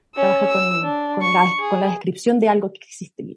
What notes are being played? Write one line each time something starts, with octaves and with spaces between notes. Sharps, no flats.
C#4 E6
E6
D4
C#6
G#4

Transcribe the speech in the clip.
trabaja con, con, la, con la descripción de algo que existe.